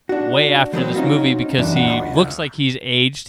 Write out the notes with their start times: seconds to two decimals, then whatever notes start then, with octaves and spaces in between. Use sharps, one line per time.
0.09 D4 F#4
0.74 F3 F#3 B3 C4
0.95 C#4 D#4 F4 F#4
1.58 F#2 E3 D4
1.76 C#2 F#5